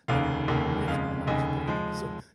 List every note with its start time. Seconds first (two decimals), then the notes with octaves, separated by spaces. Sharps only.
0.08 F1 D#2 C#3 F5
0.48 F1 D#2 C#3 A#3
0.88 F2 C#3 G#3 F5
1.27 F1 D#2 C#3 D#5 G#5
1.67 F3 G#3